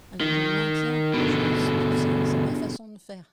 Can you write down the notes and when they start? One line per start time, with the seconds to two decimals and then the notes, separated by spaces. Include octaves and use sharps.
0.21 D#3
1.14 B2 D3